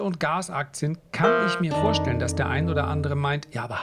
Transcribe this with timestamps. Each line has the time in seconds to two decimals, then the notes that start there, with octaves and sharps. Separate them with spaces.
1.23 F3 A#4 E5 C#6
1.71 F2 D#3 D4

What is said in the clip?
und Gasaktien kann ich mir vorstellen, dass der ein oder andere meint, ja, aber